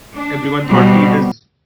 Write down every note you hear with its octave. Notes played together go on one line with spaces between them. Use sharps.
D4
B2 G3 C4